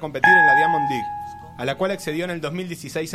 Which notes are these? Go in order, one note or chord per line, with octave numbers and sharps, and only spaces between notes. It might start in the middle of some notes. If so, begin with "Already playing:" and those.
G#5 A5